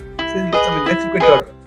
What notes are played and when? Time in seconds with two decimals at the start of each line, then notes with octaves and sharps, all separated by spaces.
0.19 E4
0.52 G#4 B4 D#5
0.86 E4
1.20 G#4 B4 D#5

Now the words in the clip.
He says, look, I mean, let's look at your